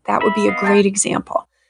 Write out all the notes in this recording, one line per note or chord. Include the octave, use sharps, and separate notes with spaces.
E5 B5
B3 D#5 F5
G5 A5 C6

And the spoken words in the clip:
That would be a great example.